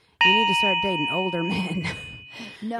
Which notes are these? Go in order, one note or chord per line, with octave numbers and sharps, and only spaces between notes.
A#5 D#7 F#7